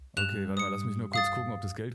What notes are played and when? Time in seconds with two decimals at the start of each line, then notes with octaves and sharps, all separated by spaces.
0.17 G2 F#6 E7 F7
0.57 D#6 C#7
1.13 F5 D#6 A6